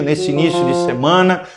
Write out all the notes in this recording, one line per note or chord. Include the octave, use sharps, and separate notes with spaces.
F#3
F3
F3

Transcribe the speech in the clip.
nesse início de semana.